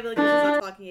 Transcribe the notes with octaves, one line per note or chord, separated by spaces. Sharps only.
D4